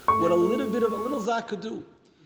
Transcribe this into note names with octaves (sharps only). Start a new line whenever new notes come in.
A3 C#6
A3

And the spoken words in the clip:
what a little bit of a little zak could do.